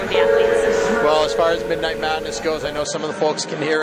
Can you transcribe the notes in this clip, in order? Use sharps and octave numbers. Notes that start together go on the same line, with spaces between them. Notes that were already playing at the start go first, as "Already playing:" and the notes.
A4 A#4 C#5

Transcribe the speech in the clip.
with the athletes. Well, as far as Midnight Madness goes, I know some of the folks can hear